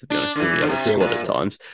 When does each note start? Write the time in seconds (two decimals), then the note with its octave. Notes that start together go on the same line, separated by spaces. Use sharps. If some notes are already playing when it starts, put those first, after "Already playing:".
0.10 D4
0.36 D3
0.40 E3
0.61 D3
0.69 C3
1.00 A#2